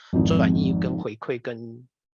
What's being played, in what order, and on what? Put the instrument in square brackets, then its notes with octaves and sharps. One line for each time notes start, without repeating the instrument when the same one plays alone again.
[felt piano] G#1 F2 D#4